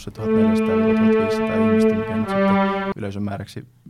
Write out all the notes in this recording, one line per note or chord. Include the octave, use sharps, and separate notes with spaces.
A3
G3